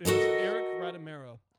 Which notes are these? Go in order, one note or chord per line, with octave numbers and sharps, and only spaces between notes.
F#4 A4 A#4 D#5